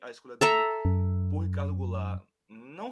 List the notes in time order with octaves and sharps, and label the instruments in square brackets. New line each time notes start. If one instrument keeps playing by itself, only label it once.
[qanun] A4 E5 A#5
[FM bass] F#2